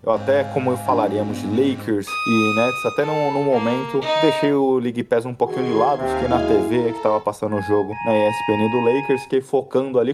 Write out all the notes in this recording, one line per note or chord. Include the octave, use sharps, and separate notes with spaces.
G#2 C4 F5 G#5
G2 D#3 F#3 D4 F5 G#5
A#1 B3
D#6
A4
A#3
D#4
E2 D#3 F#4 G#4 C6 G#6
D#2 C3 F5 G#5
F#3 G#3 E4
A4 A#5
G#5
G#5 A#5